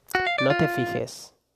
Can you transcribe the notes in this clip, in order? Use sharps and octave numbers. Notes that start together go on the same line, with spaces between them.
F#4
F5
D5
F4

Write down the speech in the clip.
no te fijes